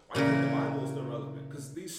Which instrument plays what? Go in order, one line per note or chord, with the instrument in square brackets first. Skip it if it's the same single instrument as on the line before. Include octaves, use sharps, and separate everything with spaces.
[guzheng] A#2 C#3 E3 A#4